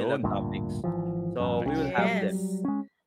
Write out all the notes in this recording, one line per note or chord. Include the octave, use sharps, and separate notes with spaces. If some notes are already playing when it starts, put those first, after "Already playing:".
A1 D2 G2 A#2
G#1 F2 E3 F3
A1 F#2
C2 C#4
F#3 G3
G#3 C#4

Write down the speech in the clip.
nilang topics. So, we will have them.